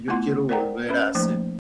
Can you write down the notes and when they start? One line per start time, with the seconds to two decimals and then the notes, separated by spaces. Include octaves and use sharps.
0.08 A3 B3 E4 F4 F#5 C6
0.49 A#4 C5 D5 F#5 G5 A#5
0.89 C#4 B4 E5 B5
1.15 F3 A3 A#3 D#4 C5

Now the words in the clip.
yo quiero volver a hacer,